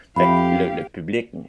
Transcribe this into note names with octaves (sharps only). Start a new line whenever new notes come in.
F2 G4 E5 F5 B5